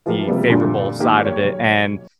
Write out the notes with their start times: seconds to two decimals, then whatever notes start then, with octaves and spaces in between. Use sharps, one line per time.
0.06 E3 F3 G#3 G4 A#4
0.27 C#2 C3 F3 G3 A#3 B3
0.49 F2 A#2 D3 G3 D4
1.00 D#3 A#3 G4
1.25 C#5
1.44 B1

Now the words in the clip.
the favorable side of it. And